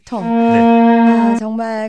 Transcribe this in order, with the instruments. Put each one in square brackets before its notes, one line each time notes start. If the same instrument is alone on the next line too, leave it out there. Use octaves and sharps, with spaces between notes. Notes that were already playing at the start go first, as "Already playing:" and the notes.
[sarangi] A#3